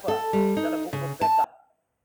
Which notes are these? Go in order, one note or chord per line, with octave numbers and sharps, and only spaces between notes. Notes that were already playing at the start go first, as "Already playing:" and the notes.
A4
G3
D#4
C#3
A5